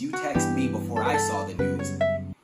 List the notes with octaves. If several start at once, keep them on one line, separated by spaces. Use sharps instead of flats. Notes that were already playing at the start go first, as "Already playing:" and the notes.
Already playing: D3
F#4
G2 E3 B3 D4 G4
A4
B4
A4
F#2 C#3 G3 B3 B4
C#5
E5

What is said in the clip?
You text me before I saw the news.